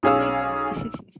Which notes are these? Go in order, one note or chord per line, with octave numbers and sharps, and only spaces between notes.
B1 C#4 G#4 C#5 F5 E6